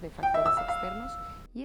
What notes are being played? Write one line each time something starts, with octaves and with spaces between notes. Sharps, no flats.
G5
E5
E6
F5
F5